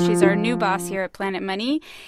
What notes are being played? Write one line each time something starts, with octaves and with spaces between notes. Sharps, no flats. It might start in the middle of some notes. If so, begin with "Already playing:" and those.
Already playing: F3
F3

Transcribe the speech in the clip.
She's our new boss here at Planet Money.